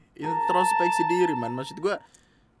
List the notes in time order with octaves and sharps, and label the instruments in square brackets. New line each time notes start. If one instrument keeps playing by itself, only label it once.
[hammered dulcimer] A#4 [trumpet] A5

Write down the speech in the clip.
Introspeksi diri man. Maksud gua